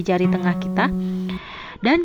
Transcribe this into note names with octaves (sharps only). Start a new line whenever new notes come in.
F#3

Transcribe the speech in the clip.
jari tengah kita dan